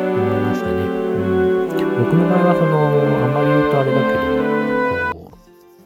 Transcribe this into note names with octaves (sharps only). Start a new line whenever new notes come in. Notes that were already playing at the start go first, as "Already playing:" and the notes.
Already playing: F#3 B3 D4
G4
F#3 A3 C4
F#4
E3 G3 D4 F#4
C5
D3 A3 D4
C5
D3 A3 C4 C5
B4